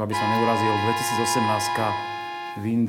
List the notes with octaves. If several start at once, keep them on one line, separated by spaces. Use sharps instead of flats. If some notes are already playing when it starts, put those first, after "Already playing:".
F4 G#5 B5